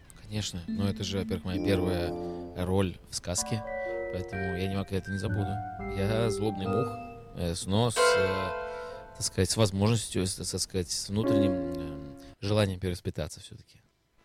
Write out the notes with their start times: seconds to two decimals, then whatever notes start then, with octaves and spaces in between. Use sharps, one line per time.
0.68 A3
1.54 F2 D4
2.11 D5
3.38 A3 D5 F#5 B5 C#6
3.64 C#5 F#5 B6
3.86 F4 A#4
4.32 G4 F5 G6 A#6 D7
5.05 G6
5.25 F2 G#2 F#3 D4 F#6
5.37 F5 F#5
5.78 A1 G3 G4 E6 C7
6.46 G#3 D4 G5
6.64 A2 B3 A#4 F5 D#6 E7
7.96 A3 B4 C5 F5
11.23 C#4 F4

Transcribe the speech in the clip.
Конечно. Но это же, во-первых, моя первая роль в сказке. Поэтому я никогда это не забуду. Я злобный мух, э, с- но с, э, так сказать, с возможностью, с- так сказать, с внутренним э, желанием перевоспитаться все-таки.